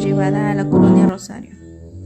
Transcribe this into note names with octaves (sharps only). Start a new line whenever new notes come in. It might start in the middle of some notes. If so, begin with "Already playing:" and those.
Already playing: D3 B3 D4 G4
A2 F#3 B3